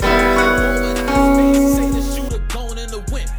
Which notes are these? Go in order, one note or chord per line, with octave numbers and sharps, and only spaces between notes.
G3 B3 E4
C#5 F#5
C#4